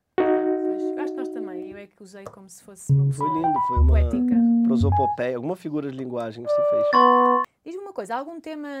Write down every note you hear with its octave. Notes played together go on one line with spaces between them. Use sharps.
D#4 F#4
C#3
B5
G5
B5
D2
B3
A#3
F#2
G#5
D5
B3 C6 C#6 A6